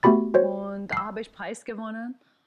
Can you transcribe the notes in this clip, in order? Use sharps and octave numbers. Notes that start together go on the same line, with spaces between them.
A3 B3 F#4 G4 B5 A6
F#4 C5 C#5
E6 C7